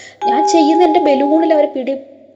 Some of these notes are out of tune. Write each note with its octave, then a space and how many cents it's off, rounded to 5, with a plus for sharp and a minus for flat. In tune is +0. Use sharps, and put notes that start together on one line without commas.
G4 +0 G#5 +0